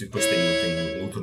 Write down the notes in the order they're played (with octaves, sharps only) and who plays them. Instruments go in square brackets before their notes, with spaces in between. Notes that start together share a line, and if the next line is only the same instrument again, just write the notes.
[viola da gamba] E4 C#5